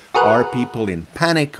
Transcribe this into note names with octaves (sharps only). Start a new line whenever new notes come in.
F#4 G#4 A#4 B4 F#5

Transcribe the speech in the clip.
Are people in panic?